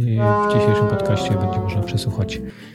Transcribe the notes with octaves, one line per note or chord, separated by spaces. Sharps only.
C2 G#3
F3
C3
A3
C2 G3
F3
F#3
C3
F#3
A3
C2
F3
C3
A3
C2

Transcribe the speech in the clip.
w dzisiejszym podcaście będzie można przesłuchać